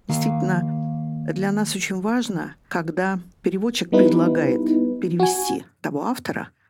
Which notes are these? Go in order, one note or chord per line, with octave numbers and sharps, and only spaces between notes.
D#3 A#3 F5 A#5
G3 B3 D#4 E4 B4
F#4 G#5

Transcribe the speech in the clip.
Действительно, для нас очень важно, когда переводчик предлагает перевести того автора,